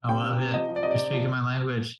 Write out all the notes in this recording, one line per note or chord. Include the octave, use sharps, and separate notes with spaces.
C3 G5
C3
C3
F3 D#5
F3
D5
C3 D#5
D5
C3
F3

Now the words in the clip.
I love it. You're speaking my language.